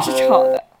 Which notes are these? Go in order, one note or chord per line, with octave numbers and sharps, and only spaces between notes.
C3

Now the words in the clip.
是吵的。